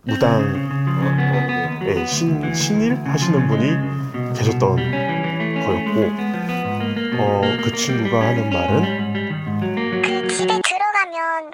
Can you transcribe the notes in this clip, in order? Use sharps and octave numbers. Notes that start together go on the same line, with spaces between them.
C4
C#3
C#3
C#3
C#3
F3
C#3
B3
B3
B3
D#2
F#3
B3
D2
D2
E3
D2
D2
D2
C#3
F3
C#3
G#3
C#3
C#3
C2
B2
C2
B2
C2
G3
C#4
E3
E3
A3
C#4
A3
G#3
G#3
B3
F3
B3
G#2
A#3
A#3
B2
B2
A#3
A#3
A#3
G3
G3
C#4
C#4
C#4
G#2
G3
G#2
G3
D#3
G#2
F#3
A#3
F#3
A#3
F#3
F#3